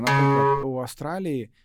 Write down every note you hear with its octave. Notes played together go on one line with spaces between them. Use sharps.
C#3